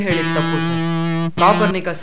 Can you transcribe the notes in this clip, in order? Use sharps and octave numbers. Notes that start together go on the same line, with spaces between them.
E3
F3